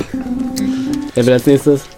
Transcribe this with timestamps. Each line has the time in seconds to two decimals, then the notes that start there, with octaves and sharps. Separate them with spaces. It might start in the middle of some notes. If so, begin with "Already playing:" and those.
0.13 C4
0.25 B3
0.37 C4
0.50 C4
0.87 D4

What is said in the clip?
Wer will als nächstes?